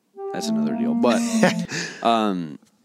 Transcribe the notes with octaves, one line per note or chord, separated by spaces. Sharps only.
G4
A3
A#3
A3
F3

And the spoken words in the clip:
that's another deal. But um,